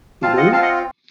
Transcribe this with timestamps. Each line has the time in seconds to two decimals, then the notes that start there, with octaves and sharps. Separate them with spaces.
0.22 C4 F4 F5 A5
0.37 D#5 F#5
0.52 C4 F4 F5 A5
0.62 D#5 F#5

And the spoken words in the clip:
tá bom?